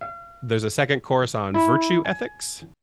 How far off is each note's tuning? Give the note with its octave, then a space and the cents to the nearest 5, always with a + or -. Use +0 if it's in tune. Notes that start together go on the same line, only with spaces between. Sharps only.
F5 -40
E4 -10
G#5 +20